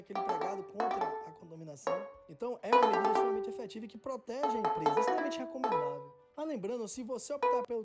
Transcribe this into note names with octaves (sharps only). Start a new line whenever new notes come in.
G4
A4
G4
F#4
G4
A4
C#5
B4
A4
G4
A4
G4
A4
A4
A4
B4
F#4
E4
A4
B4
B4